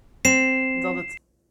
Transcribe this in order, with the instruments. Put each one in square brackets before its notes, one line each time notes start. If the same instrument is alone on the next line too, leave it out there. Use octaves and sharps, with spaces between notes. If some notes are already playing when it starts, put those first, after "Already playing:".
[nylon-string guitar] C4 [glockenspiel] C7 E7